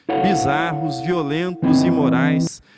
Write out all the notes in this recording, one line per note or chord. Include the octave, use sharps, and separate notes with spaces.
E4 A4 C#5 F5 F#5
E3 C4 E4 D#5